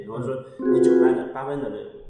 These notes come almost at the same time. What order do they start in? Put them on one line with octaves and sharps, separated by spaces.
C4 F#4 G#4 F4 B4